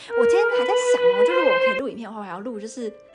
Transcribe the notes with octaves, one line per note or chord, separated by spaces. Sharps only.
A#4
B4
C5